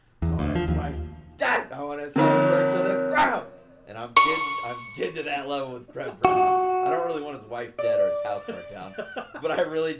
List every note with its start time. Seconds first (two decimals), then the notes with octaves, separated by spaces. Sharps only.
0.22 E2
0.39 D2
0.56 F3
0.68 D#2
2.16 D3 C4 D#4 A#4 C#5
4.17 C#6
6.25 F#4
7.79 D5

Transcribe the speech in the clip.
"I want his wife dead. I want his house burnt to the ground." And I'm getting, I'm getting to that level with Brett Brown. I don't really want his wife dead or his house burnt down, but I really